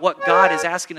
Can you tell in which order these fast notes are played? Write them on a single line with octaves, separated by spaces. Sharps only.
C#5 G5 A#4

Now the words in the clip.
what God is asking